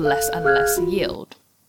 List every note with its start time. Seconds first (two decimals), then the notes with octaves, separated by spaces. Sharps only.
0.03 A4 F5 F#6
0.45 G#4 F5 F6 F#6 G#6
0.77 F4 F#4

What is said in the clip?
less and less yield.